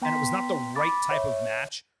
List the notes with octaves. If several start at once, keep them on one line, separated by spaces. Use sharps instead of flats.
B3 G5 A#5 C6 B6
B5 D6 A6
C#5 E5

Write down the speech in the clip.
and it was not the right type of match